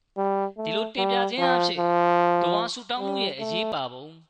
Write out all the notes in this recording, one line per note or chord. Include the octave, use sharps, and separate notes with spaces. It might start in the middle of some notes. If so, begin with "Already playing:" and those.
G3
A3
G3
F3
F3
G3
A3